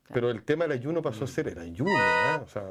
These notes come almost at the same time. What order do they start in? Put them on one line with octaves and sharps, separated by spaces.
B5 A#5 D#5 B4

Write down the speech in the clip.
Pero el tema del ayuno pasó a ser el ayuno, ¿eh? o sea,